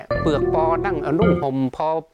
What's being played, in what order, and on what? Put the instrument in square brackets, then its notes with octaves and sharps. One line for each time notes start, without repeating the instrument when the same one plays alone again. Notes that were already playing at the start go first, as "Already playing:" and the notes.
[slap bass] E1 A#2 [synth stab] D5
[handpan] F4 F#4
[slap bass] E2 D3 [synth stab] F3